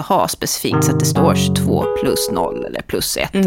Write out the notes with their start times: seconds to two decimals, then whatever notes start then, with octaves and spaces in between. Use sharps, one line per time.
0.71 G#2 C3 D#3
1.15 F#2 C#3 F#3
1.82 G#4 B4